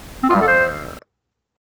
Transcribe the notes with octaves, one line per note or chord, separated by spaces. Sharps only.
C4
F4
G3
A4
C5